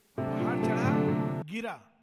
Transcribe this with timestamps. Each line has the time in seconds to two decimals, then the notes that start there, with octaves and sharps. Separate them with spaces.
0.17 C3 F#3 A3 D4 A4
0.40 A#2
0.63 C3
0.85 A#2 D3
1.08 C3